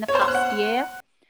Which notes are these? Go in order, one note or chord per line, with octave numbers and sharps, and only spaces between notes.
C#5
C5
C6
F#6
F#5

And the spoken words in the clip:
the past year.